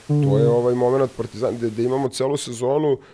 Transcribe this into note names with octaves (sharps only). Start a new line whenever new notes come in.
D3
C#3